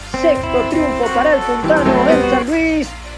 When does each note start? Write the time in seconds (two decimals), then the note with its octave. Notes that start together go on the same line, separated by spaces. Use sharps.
0.14 C4
0.43 E4
0.74 C4
1.03 F#4
1.33 A4
1.63 E3 G3 C4
1.85 F#3 A3
1.94 C4
2.08 G3 B3
2.23 F#4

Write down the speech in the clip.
Sexto triunfo para el puntano en San Luis.